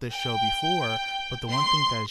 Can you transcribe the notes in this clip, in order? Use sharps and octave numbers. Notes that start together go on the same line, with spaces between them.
G5
C6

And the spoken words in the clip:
this show before, but the one thing that has